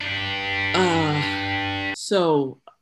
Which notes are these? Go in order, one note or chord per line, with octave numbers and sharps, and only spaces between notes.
D4 G4